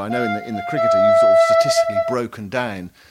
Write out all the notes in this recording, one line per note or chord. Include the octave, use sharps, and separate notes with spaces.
F5
F5
E5